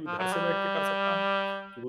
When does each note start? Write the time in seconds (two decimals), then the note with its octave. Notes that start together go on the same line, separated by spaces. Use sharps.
0.06 F3
0.19 F#3
0.33 G3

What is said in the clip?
भी घर से बैठ के कर सकता हूँ। क्योंकि